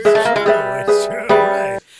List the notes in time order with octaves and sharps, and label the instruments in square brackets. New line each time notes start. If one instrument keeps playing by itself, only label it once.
[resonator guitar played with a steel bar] G#3 [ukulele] G#4 B4 E5
[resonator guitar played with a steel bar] A3
A#3
G#3
[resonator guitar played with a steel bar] G3 [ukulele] G#4 B4 E5
[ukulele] G#4 B4 E5
[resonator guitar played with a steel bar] G3 [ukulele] G#4 B4 E5